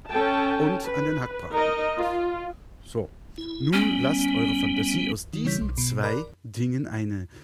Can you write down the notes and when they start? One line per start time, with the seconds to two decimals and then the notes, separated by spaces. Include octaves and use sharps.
0.10 C#4 A4 G5 A5
0.86 B4
1.52 D#4 A#4 D#5
1.98 F4
3.38 E4
3.73 G3 B3 C#4
5.33 D#3
5.45 C#3 E3 G3 C#5 G6 B6
5.61 B1
5.78 B2
6.03 A#4 D5 B5 D6 F#6